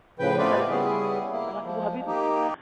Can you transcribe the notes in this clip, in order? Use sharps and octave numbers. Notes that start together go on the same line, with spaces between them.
A2 C#3 F3 B4 G5
A3 B3 C4 F4 B4 D5
C#3 G3 B3 C#4 E4 G#4
A#3 E4
F3
A#3 D#4 G4